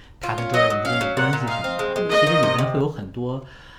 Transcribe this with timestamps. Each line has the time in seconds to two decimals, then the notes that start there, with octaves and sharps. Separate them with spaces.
0.23 F4
0.38 C#4
0.54 F#3 D#5
0.70 F#3
0.85 C#4 F5
1.01 F#3
1.17 A#2 F#5
1.33 A#2
1.48 D#4 F5
1.64 C4
1.79 G#3
1.96 G#3
2.11 A#3 D#5
2.27 D#3
2.43 C3
2.58 C3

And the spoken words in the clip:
他跟周围人之间的关系什么的啊。嗯其实里边会有很多